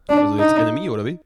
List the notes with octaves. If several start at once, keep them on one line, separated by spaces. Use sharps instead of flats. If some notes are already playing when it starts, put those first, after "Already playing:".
D4
D#4